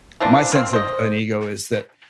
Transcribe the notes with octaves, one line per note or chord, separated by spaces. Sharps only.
E3 F3 A#3 D4
A#3 C4
C5 D#5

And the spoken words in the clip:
My sense of an ego is that